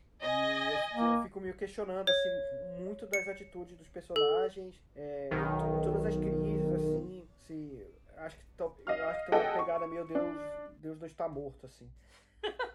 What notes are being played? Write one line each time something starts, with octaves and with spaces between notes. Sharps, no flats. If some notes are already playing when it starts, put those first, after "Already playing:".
D#5 G#5
A#3
C#5
C#7
A4
B1 D#3
D#5 F5 F6
G#4 A4 D#5 F#5 G5
C#6
D4